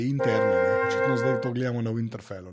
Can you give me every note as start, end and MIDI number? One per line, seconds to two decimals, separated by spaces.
0.19 1.46 60
0.19 1.46 70
0.19 1.46 72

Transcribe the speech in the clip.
interne. Ne. Očitno zdaj to gledamo na Winterfellu.